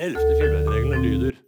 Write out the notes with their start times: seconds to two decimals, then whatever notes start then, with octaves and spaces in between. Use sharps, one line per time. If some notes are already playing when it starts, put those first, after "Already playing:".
0.15 D2 A4
0.41 D3 F3
0.67 A#2
0.93 F3 C4